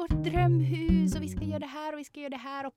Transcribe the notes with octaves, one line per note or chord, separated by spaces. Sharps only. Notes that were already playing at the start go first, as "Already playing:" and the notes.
D#3
C3
F#3
F#2
G2